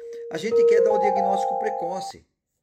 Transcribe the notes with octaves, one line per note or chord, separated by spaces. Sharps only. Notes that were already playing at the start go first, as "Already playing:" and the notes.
Already playing: A#4
A#4
C5
G#5
G5
F5
G5
G5